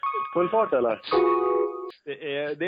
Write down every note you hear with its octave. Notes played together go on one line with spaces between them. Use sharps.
C#6 D#6
F4 F#4 G#4 B4 C#6 D#6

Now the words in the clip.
Full fart eller? Det är det.